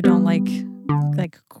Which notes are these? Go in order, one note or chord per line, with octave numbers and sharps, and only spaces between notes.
G3 B3
D3